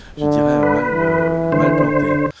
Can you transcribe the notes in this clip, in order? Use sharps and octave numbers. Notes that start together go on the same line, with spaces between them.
D3
B4
E3
D3 C5